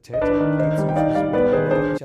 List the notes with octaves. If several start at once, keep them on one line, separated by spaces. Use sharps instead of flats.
D#5
D4 B4 D5
D#3
D#3 C5 D#5
G3
G5
D#4 D5 F5
G3 D5 F5
B3 B4 D5
D#3 G#4 C5
B4
D4 G#4 C5